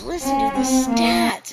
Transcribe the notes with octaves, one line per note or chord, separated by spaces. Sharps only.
C#4
C4
A#3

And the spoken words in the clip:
Listen to these stats.